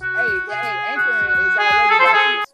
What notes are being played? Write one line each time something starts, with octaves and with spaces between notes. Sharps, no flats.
F#4
G#4
F#4
F#4
G#4
A4
C5
A4
G#4